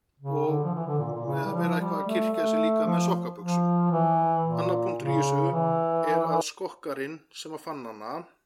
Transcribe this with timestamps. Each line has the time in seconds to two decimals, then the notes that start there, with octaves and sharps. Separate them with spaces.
0.20 C#3
0.46 D3
0.64 F3
0.75 E3
0.86 D3
0.99 A#2
1.13 A#2
1.26 C#3
1.46 G3
1.53 F3
1.80 G3
2.06 A3
2.33 A3
2.86 F3
3.39 F3
3.92 E3
4.45 A#2
4.98 C#3
5.51 E3